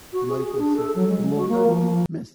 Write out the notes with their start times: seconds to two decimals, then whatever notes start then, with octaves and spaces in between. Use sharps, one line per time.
0.13 F#4
0.28 G#4
0.44 G#4
0.58 D4
0.76 A4
0.95 F#3
1.08 G#3
1.25 G#3
1.37 F#4
1.49 A#3
1.67 F3
1.85 F3